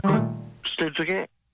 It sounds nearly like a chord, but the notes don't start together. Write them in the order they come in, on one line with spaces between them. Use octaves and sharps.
G3 D#3 A3 A#2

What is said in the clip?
Écoute, je te dirais,